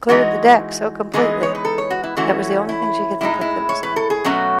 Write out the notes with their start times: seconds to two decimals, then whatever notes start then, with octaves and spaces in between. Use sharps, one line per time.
0.09 E3 G#3 D#4 F#4
1.13 E3 G#3 B3 D#4 G#4
1.43 C#5
1.55 B4
1.65 A4
1.78 C#5
1.90 F#4
2.03 E4
2.17 E3 A3 C#4 E4 F#4
2.69 E4
3.21 A2 G#3 D#4 E4
3.41 E4
3.69 C#5
3.83 B4
3.96 A4
4.10 G#4
4.25 B2 F#3 A3 C#4 F#4